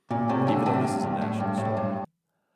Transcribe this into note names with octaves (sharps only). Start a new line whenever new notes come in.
A#2
A2 C3
A#2 D3
A2 C3
G2
G2
A2
G2
A2
G2